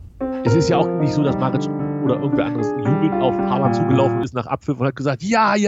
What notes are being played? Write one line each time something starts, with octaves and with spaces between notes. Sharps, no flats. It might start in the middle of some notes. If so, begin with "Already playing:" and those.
C4
A#4
F3
D#4
G3
D3
D3
D4
D4
G#4
G3
F4
G3
A#2
A#2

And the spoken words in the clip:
Es ist ja auch nicht so, dass Maric oder irgendwer anderes jubelnd auf Haaland zugelaufen ist nach Abpfiff und hat gesagt, ja, ihr